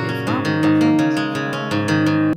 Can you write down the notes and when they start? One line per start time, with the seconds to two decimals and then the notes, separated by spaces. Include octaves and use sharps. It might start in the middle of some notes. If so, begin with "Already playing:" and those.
Already playing: F#2 A#2 C#3 A#3 F#4
0.09 C#4
0.27 G#2
0.45 D#3
0.63 G#2
0.81 A#3
0.99 C#3
1.17 G#3
1.35 C#3
1.53 C#4
1.71 G#2
1.88 D#3
2.06 G#2